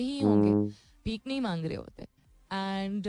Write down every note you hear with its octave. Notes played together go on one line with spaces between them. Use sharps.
G#2